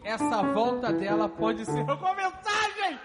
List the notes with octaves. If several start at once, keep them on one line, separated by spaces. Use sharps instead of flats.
D4
C#4
B3
E3
E3
E3
D3